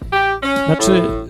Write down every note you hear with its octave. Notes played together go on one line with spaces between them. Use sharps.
G4
C#4
A2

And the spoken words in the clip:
Znaczy,